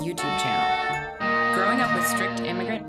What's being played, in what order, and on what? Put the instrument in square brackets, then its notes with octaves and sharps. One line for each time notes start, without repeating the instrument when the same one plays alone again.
[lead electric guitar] F#4 [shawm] A4
[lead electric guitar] A#2 [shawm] D#5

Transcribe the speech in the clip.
YouTube channel. Growing up with strict immigrant